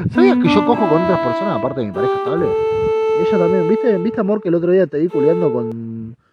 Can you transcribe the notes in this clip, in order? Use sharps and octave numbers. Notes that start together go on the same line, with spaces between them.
B3
D4
E4
G4
A4
A4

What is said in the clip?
¿Sabías que yo cojo con otras personas aparte de mi pareja estable? Ella también, ¿viste? ¿Viste, amor, que el otro día te vi culiando con,